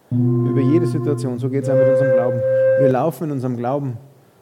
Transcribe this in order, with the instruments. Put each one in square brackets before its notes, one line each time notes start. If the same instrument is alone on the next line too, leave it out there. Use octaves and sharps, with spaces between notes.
[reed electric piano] B2 [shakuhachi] F4
[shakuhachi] C5
C5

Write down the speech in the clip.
Über jede Situation. So geht es auch mit unserem Glauben. Wir laufen in unserem Glauben